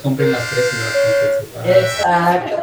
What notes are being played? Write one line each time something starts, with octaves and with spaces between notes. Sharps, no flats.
D4 G4 A#4 C5 F5
B4
C#5
F#4 B4 E5 G5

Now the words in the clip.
compren las tres y no las compren separadas. Exacto,